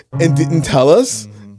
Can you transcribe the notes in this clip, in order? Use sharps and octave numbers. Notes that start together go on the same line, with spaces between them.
C#3